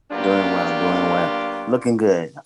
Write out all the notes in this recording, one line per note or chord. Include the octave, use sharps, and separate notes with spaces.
F#3 A#3 B3 D4 F4 G4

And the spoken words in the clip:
Doing well, doing well. Looking good.